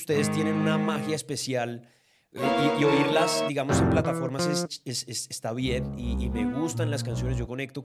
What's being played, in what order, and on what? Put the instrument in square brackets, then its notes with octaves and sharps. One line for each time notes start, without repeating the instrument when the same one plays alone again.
[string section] G#2 D#3
[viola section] A#3 B3 E4 A#4 C#5 F5
D3 E3 A#4 C#5 A5
D#3 A#3 C#5 E5
[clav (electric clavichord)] C2 F2 A2 F#3 G3 A3
E3
F3
[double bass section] C#2
C2
B3
A#2
B1